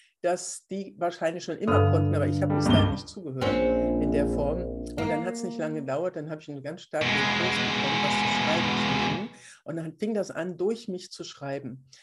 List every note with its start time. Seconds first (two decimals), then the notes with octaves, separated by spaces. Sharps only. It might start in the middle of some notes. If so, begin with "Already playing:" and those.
1.68 G2 D3 D#6 F6
2.50 G3 A4
2.66 C#2 G2 G7
3.41 A#1 C4 C#4
4.98 A#3
7.02 B2 G#3